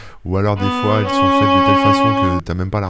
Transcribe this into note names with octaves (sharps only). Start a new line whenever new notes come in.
B3
C#4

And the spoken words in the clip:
Ou alors des fois elles sont faites de telle façon que t'as même pas la